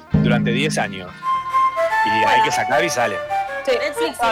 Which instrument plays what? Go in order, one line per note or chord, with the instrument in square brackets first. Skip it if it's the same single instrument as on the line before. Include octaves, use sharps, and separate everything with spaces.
[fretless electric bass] D#3 F#3 G#3 C4
[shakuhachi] C6
C6
E5
A5
F#5
D5
D5
G5
C#5
D5
A#4